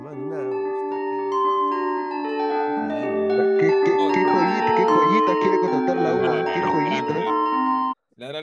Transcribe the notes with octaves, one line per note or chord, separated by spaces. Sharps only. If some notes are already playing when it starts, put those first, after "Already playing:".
Already playing: D4
G4
G4
A5
D4
G4 A#5
G4
C6
D4
F#4 A#5
D4
A5
A4 A5
G5
D4 F#5
A3
D#5
G4
G4 F#5
G4
A5
D4
F#4 A#5
G5
A#3 A5
A#5
A4
D#4 C6
A4
A#5
F#4
C4 G5
G5
A4 F#5
G5
F#4
G5
D4 A#5
A#5
A#3
A4
A#5
D#4 C6
A#5
C4
C6